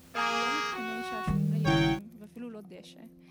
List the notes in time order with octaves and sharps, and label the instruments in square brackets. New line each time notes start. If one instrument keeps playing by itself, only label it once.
[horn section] A#3 G#4
F#4
[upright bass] D#3 G3
[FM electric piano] G#1 C#3 E4 [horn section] F#3 C#5 G5